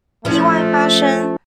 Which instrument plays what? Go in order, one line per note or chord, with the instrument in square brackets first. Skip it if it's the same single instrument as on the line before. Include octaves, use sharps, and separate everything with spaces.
[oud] F3 C#4 [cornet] A3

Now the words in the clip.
意外发生，